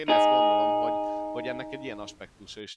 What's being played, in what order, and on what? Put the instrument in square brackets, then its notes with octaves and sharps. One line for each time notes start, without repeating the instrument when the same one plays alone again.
[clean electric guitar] D#4 G#4